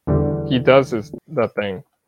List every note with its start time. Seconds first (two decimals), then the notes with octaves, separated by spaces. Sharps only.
0.07 E2 D3 E3 G3